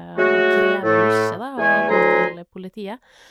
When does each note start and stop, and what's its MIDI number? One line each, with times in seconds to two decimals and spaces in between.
0.17 0.74 54
0.17 0.74 56
0.17 0.74 57
0.17 0.74 66
0.82 1.31 45
0.82 1.31 57
1.58 1.86 40
1.58 1.86 57
1.58 1.86 80
1.89 2.24 38
1.89 2.24 45
1.89 2.24 54
1.89 2.24 80
1.89 2.24 82
1.89 2.24 84